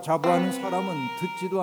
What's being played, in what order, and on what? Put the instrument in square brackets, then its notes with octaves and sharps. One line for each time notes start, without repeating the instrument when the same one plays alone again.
[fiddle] B3 B4 [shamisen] C4
[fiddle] A#4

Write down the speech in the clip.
자부하는 사람은 듣지도